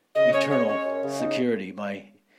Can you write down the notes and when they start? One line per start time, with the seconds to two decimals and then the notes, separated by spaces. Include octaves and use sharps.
0.15 C#3 D#5
0.33 C#4 C#5
0.49 G#3 C#5
0.67 C#4 C#5
0.84 F#2
1.02 C#3
1.19 D#4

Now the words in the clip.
eternal security, my